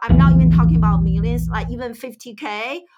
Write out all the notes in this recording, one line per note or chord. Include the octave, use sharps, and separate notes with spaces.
A#1 E2 E3